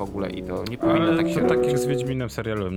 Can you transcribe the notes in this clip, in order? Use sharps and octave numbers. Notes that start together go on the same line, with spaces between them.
F#2
F3 E4 D5
B3 F#4 B4